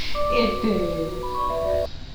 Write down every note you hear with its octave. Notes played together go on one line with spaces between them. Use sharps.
D5 D6
B4
F#4
F#4
D5
B4
F#4
F#4 B5
D5 C#6
B4 E5
F#4 D5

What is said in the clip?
Este,